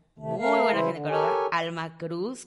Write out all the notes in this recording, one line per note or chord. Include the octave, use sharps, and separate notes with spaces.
C3 A3
A3 A#4 F5
C#3 E3 E4 C5
D3
G4 A4 A#4 C#5 G#5